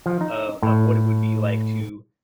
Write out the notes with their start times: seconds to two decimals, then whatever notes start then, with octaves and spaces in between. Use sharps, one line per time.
0.06 F3
0.21 D#4
0.62 A2